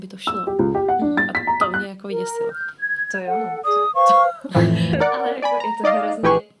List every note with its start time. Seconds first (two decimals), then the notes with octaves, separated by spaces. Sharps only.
0.27 E6
0.47 G4
0.59 C#2
0.75 G4
0.88 F#5
1.02 D4
1.17 A6
1.35 B6
1.47 A#5
1.61 D#6
1.74 F#6
2.10 A#4
2.51 F6 G6
2.79 G#6
3.26 A4 F#5
3.65 G#4 D5 D#6
3.95 B4 C5 F5 C#6
4.55 F2 A2 E3 F3
5.00 A#4 D5 F#5
5.42 D5 G#5 B5
5.60 A#5
5.84 D#4 D5 D#5 F5
6.23 A#1 E3 G4 B4 G#5 C#6